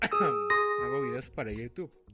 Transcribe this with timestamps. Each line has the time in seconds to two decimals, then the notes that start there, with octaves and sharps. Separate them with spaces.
0.12 G#4 D#6 E6
0.50 G#4 C6 D#6 A#6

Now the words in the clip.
hago videos para YouTube.